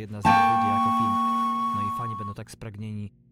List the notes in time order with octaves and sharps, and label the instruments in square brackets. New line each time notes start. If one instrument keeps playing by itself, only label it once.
[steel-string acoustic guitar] A#3 G5 A5 [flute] C#6